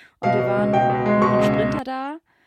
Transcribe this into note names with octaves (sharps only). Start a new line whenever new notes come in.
B2 F5
B2
C#2
B2 G5
B2
G#3
B2 C#6
C#2